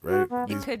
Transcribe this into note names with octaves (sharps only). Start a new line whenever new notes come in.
F#4
B3
C#4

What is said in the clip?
right? These, could